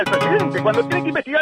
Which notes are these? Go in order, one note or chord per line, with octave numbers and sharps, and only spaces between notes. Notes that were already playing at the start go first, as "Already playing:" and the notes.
C#3 B4
C#5
E3 G#4 B4
C#3
C#3
C#3
C#3